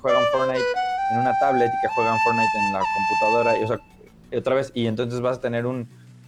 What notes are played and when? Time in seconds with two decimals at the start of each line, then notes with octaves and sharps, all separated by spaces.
0.07 D5
0.29 D5
0.34 C5
0.53 C5
0.57 B4
0.75 F#5
0.98 G5
1.89 A5
2.80 B5
2.84 A5